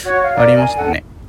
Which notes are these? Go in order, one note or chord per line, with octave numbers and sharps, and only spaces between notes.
F#4 C#5
F5
A#4 D5
G#5
A4 F#5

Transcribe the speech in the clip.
ありましたね。